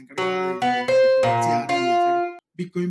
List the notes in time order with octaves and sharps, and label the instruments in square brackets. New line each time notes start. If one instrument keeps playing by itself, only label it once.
[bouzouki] F#3
B3
C5
A#2
F4